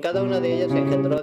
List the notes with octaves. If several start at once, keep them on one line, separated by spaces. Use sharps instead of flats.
B2 G3
G4
E4
C#3 C#4
G3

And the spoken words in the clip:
cada una de ellas engendró